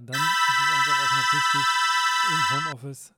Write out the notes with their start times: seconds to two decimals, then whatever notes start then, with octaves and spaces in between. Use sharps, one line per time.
0.12 B5 E6 G6 A6 B6